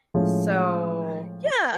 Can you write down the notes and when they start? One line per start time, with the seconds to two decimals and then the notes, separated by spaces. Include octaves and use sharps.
0.14 A2 F3 G#3 C#4